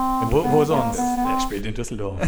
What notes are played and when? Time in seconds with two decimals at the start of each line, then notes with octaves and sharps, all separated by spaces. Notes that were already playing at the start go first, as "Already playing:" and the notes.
Already playing: C4
0.43 B3
0.71 A#3
0.98 B3
1.17 B3
1.25 C4